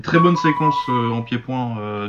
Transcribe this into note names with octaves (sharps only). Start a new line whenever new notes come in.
C#6
B5
B5
B5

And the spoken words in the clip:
très bonne séquence en pied-point